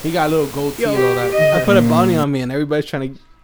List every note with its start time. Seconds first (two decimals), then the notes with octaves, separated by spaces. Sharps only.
0.95 G4
1.33 D#5
1.68 A#2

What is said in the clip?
He got a little goatee Yo. and all that. I put a bounty on me, and everybody's trying